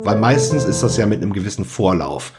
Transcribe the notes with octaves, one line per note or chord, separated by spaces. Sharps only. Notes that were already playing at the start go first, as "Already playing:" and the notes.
Already playing: A3
G#1 C#5
A3 A4
E2 C5
E2
E1